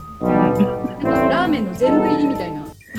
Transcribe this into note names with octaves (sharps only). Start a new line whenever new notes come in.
B1 B2 G3
A1 G2 E3 A3 C4
E2 B2 G3 D#4 A4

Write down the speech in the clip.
うん。なんかラーメンの全部入りみたいな。